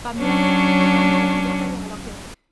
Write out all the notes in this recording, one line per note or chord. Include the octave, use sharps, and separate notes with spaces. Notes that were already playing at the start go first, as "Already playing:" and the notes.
F#3 C#4 D4